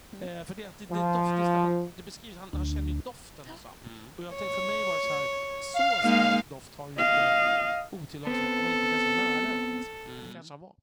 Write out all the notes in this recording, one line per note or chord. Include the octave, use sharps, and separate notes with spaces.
F3
D2
C#5
F5
G#3 A#3 D#4
D#5 F5
B3 C4 A4